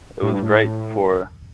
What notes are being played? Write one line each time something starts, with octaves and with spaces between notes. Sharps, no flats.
A2
G2
A2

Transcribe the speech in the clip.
It was great for